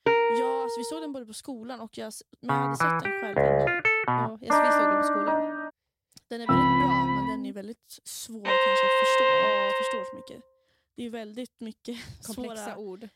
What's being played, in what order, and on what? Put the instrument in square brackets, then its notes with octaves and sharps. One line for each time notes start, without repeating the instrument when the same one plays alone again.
[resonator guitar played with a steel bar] A#4
[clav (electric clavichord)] C#3
E3
G4
C#2
F4
A4
B2
[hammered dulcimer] D4 D#4
D#4
[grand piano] C#2 F3 E6 [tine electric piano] C4 [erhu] B5
[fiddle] C5 A#5